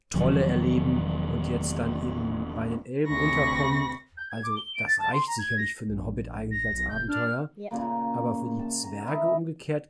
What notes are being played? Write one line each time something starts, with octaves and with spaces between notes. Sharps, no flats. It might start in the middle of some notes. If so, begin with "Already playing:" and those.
E1 D#3 F3 F#3
D2 C3 B5 C#6 A#6
G6
G#6
D6
G7
D7
A6
A5
C6
A#5
G#6
A#6
A#1
A#6
B1
F1 G6
D4 F6
A#2 C#3 A#3
A5
A#5
E4 D#5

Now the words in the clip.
Trolle erleben und jetzt dann eben bei den Elben unterkommen. Also das reicht sicherlich für einen Hobbit eigentlich als Abenteuer. Ja. Aber für die Zwerge umgekehrt